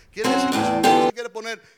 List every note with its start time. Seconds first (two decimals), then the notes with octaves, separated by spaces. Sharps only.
0.24 F#3 C4 C#4 F#4
0.52 E2 A2 E3 D5
0.83 D3 E3 B3 F4 G4 A4